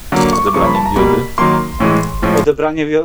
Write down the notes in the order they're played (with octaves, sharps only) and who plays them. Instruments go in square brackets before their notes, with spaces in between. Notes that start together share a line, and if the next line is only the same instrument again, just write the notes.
[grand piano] D3 F#3 A#3
C#6
D6
C#3 F3 A#3 C#6
B5
A5
A#5
B2 G3 A#3 B5
D#3 F#3 A#3 C6
A2 E3 G#3
A2 F3 G#3